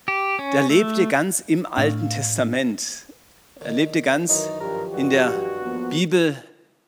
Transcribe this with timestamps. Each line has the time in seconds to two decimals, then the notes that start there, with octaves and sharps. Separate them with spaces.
0.08 G4
0.39 C#4
0.70 A3
1.75 A2 D4 F5
3.61 D3 D#3
4.29 F#2 D#3 E3 D#4
4.60 G2 F3 G4 A#4
4.94 G2 F#4
5.61 F3 A#3 B3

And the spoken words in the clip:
der lebte ganz im Alten Testament. Er lebte ganz in der Bibel,